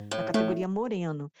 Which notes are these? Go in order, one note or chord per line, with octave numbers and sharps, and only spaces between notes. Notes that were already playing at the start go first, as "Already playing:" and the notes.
Already playing: G#2
A2
A2 A3